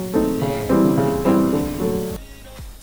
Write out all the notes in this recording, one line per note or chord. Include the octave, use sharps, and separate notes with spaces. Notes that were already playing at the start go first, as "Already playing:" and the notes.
Already playing: F#3
A3 C4 D#4
C#3
E3 G3 C4
C#3
E3 G3 C4
D3
F#3 A3